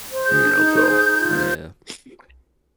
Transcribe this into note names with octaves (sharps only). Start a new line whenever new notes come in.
C5
G#4 G6
D4
D#4
C5
G#4
D#4
F4
C5